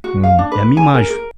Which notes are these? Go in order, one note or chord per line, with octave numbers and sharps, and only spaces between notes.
F#4
F5
D4
B4
G#5
A#4
A#4